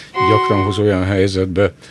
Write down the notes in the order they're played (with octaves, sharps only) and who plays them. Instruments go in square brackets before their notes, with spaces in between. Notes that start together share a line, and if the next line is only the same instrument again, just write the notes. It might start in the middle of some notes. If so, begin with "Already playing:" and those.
[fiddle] F#4 C6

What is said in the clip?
gyakran hoz olyan helyzetbe,